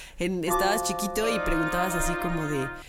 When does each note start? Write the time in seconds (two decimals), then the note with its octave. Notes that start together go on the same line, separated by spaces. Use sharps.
0.47 F3 F4 F#4 D6
1.23 D#4 F4 D5 D6 D#7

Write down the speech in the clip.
en- estabas chiquito y preguntabas así como de,